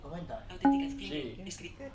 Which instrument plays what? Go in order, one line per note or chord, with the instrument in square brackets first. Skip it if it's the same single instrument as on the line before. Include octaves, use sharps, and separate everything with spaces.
[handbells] C#4